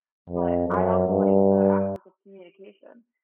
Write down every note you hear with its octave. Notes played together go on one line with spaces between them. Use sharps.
F2
F#2
G2